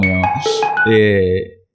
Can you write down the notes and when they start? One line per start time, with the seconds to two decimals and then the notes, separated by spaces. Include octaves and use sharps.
0.03 C#7
0.24 G#5
0.46 A4
0.63 G#5
0.77 F#6